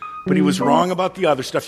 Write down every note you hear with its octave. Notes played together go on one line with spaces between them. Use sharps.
D#6
F#3
B3 D5 B5